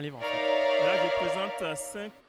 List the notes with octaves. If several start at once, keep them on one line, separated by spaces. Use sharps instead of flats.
D#4 A#4 C#5 D5 E5 F5